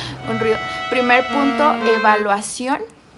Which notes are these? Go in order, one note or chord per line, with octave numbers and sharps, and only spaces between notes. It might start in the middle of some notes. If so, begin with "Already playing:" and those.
E5 F#5
A#3
A3 C5